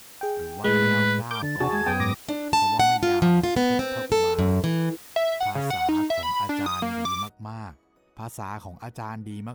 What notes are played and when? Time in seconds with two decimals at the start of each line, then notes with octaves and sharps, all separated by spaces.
0.21 G#4 G5
0.64 A2 G#3 B4
1.31 A#4 D6 G6
1.43 D3 A6
1.60 C3 D4 F#4 G#4 A5
1.72 G#3 G#6
1.87 F#2 B3 G5 D#6
2.00 G#2 D6 A#6
2.28 D4
2.53 A5
2.80 F#5
3.03 F4
3.22 F3
3.44 F4
3.57 B3
3.79 C4
4.12 A4
4.39 F#2
4.64 E3
5.16 E5
5.40 F#5
5.55 C#3
5.70 F#5
5.89 D#4
6.10 E5
6.23 B5
6.49 D4
6.66 D#6
6.82 A#3
7.05 D6